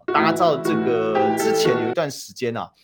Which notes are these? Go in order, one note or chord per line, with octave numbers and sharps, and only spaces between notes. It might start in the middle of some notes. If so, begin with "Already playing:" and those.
F#4
A2 E3 E4
A2 E3 F#4
A2 E3 G4
A4
B2 F#4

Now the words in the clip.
大家知道这个之前有一段时间呢，